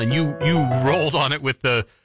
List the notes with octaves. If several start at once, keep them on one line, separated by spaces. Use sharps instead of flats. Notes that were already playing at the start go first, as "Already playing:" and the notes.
Already playing: C#5
E3
G2 B4
F#5
G2 E5
C#5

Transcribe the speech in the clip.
and you you rolled on it with the